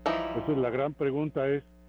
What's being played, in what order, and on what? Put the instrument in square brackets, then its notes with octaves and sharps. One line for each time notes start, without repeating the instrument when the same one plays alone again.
[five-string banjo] E3 F3 G3 D#4 E4